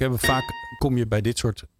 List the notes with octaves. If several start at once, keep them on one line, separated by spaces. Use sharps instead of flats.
A#5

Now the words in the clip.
Hebben vaak kom je bij dit soort